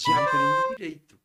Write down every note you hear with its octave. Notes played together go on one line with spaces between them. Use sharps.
B5
D5
C5